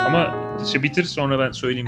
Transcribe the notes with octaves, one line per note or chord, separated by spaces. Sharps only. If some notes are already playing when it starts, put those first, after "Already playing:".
Already playing: A#2 F#4
D#4
G#4
G#3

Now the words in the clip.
Ama işte bitir sonra ben söyleyeyim.